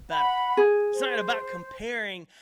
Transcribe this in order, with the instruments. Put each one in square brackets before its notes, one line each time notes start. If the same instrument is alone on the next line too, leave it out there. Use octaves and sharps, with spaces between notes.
[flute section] F#5 B5
[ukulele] G#4
[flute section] C5